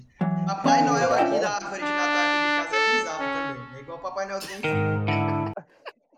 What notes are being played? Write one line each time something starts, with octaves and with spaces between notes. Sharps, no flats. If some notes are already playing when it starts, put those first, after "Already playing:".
E3 F#3
E2 C#4 F5 G#5
F#4 B4 C5 F5
C#4 D4 F4 D#5 E5 G5
D4
A4
C#4
G#2 D#3 A#4
D3 E4